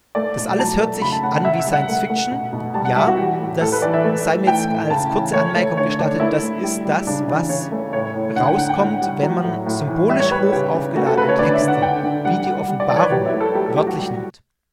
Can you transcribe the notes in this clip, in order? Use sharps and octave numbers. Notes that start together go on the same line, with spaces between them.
A3 D5
B2
F#3 A5
A3
C#3 B5
A5
C#3 F#5
F#5
B2 E5
E5
G3
F#5
A3
A3
B2
B2
G3 A5
F#5
G3 E5
F#4
E3 G4
A2
A2 A4
B4
E3 D5
E5
A3
A3
E3 G5
A2
C#3 A5
E3
A3 C#5
A3
D3 C#5
D3 D4
A3 E4
A3
G3
G3
C#3 D4
E3
C#3 C#5
A3
A2 C#5
A2
D3 F#5
G5
D3 F#5
G5
A2 F#5
G3
F#3
A2
A2
E3
G3 E5
C#5
G3 B4
C#3 G4
C#3
A3 F#4
A4
C#3 B4
C#5
D3 D5
E5
D3
F#5
D3 G5
D3
G3 F#5
G3
G3
D5
E3 D5
C#5
B4
F#3 G4
E4
A3
A4
F#3 G4
A4
F#3 G4
F#4
G3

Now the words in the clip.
Das alles hört sich an wie Science Fiction. Ja, das sei mir jetzt als kurze Anmerkung gestattet, das ist das, was rauskommt, wenn man symbolisch hoch aufgeladene Texte wie die Offenbarung wörtlich nimmt.